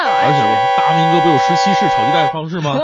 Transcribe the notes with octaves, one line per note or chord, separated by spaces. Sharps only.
B4 C#5 G5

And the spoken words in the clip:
而且大明哥不有十七式炒鸡蛋方式吗？